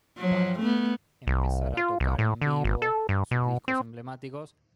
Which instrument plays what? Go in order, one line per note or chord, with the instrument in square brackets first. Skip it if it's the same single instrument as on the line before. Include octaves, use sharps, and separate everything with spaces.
[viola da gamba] F3 F#3
A3 B3
[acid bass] C2
F4
C2
A2
D3
G#1
A4
G2
B2
C4